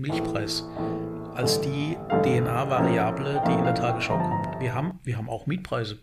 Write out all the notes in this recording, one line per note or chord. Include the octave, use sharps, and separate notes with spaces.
A#1 A2 E3
A#1 A2 E3
A1 G2 D3 A3
A1 G2 D3 A3 F5
A#1 A2 F3 A#3 C#4
G5
A#1 A2 F3 A#3 C#4 F5
F5
G5
G1 G2 F3 A#5
A5
A#5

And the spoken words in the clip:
Milchpreis als die DNA-Variable, die in der Tagesschau kommt. Wir haben, wir haben auch Mietpreise.